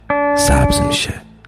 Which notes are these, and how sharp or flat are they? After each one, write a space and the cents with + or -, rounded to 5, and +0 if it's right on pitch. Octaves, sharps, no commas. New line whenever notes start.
D4 -30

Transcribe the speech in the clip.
سبز میشه.